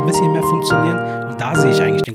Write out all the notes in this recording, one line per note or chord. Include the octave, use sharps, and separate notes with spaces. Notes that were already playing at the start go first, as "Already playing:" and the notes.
Already playing: D#3 G3 A#3 C6
A#5
C6
A#2 A#3 F6
D#3 G3 A#3 F6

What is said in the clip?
ein bisschen mehr funktionieren. Und da sehe ich eigentlich den